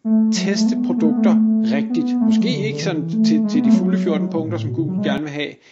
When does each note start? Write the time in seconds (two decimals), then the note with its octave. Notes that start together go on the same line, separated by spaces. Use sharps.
0.04 A3
0.35 F#3
0.45 G#3
0.56 A3
0.66 B3
0.97 A3
1.08 B3
1.17 A3
1.89 B3
2.21 A3
2.31 A3
2.41 F#3
2.51 D3
2.62 C#3
2.72 D3
2.82 E3
3.13 A3
3.43 G#3
3.54 B3
3.64 A3
3.74 F#3
4.06 G#3
4.16 F#3
4.37 B2
4.47 A2
4.57 A2
4.67 B2
4.78 C#3
4.88 F#3
4.98 G#3